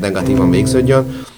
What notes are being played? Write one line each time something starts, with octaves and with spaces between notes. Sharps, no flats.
D2 A2 C3 C4 A4 B4